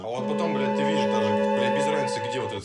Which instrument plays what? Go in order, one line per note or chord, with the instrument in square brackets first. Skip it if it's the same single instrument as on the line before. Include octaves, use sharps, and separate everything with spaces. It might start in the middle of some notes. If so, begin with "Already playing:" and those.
[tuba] G#3 [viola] B4 A5 [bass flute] C#5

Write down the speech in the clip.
А вот потом, блядь, ты видишь даже, блядь, без разницы, где вот этот